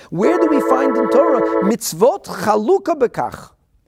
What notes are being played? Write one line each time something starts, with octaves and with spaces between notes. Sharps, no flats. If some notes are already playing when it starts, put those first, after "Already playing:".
E4 A4 B4 C#5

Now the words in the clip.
Where do we find in Torah mitzvot chaluka bekach?